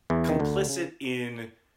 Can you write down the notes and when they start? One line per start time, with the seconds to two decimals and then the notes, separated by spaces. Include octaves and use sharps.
0.10 E2 E3
0.29 D#3
0.39 D2 D3
0.69 C#3